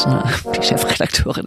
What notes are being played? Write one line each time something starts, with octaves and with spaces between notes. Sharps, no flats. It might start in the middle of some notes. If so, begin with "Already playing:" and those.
Already playing: D3 F#3 B3 D4 F4
G#2 F#3 A#3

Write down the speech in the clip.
sondern die Chefredakteurin